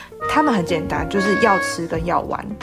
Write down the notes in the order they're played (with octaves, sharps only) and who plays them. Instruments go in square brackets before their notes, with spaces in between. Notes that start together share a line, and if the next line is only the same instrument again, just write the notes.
[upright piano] A#4 [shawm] D#5
[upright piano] A#4
C#4
F4
[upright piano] D#4 [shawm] C#5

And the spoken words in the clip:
他们很简单，就是要吃跟要玩。